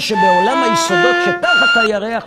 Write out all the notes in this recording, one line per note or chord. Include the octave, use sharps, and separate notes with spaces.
A5
E4
F4
F6